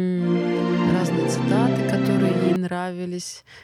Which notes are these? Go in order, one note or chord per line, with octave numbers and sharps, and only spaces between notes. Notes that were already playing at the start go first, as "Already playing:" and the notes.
F3 A#3 D4 F4 C6
A#5
C3 E3 A#3 A5
G5
C3 G3 C4 E5
E5
E3 A#3 F4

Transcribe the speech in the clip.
разные цитаты, которые ей нравились,